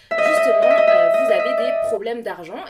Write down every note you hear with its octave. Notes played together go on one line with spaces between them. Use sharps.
E5
D#5
E5
D#5
D#5
E5
D#5
E5
D#5
D#5
E5
D5
D#5